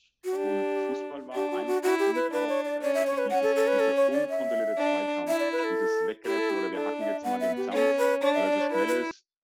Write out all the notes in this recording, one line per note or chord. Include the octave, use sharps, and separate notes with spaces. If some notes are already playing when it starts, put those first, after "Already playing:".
F#4
D4 G4
D4 G4
F#4
F#4
E4 F#4
G4
B4
D4 B4
C#5
D5
C#4 D5
E5
C#5
B4
C#4 F#5
A4
A4
B4
A4
C#5
D5
E5
D4
E4 E5
D5
B4
A4
E4 G4
A4
G4
D4 A4
E5
B3 F#5
E5
G4
C#4 A4
B4
D4 C#5
E5
D5
C#5
E4 B4
B4